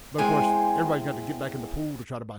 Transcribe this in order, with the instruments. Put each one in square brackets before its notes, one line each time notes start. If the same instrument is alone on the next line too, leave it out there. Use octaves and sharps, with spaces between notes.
[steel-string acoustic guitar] E2 G#3 C4 G5 G#5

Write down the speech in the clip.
But of course, everybody's got to get back in the pool to try to buy